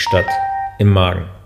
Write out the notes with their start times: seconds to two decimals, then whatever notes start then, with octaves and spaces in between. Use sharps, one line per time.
0.07 A#5
0.17 A#6
0.28 G5